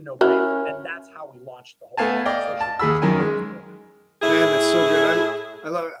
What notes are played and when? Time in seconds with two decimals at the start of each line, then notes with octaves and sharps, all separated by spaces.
0.21 C#4 E4 F#4 A#4 F6
1.97 A3 B3 F5 G#5 A5
2.26 D5 D#5 F5 G5
2.61 A5
2.79 D#2 G#4 B5 E6
3.02 F#2 D#3 A#4 G#5
3.20 G#3
4.22 A2 E4 G#4